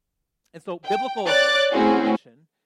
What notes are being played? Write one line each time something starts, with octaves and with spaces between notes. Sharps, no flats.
G5
C#5 D5 D6 F#6 A6
A3 C4 C#4 E4 F#4 G#4